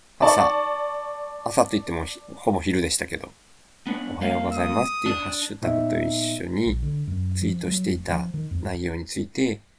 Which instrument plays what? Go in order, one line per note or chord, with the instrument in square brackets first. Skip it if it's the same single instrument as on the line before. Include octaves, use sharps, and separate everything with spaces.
[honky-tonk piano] D5 A5 C#6
[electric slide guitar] B3 D4 C#5
G3 A#3 F5
[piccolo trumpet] D#6
[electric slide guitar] D4
[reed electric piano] A#2 B3 D#4 E5
[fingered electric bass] A#1
D3
F#2
F3
F#3
F1
F3
D#3
F2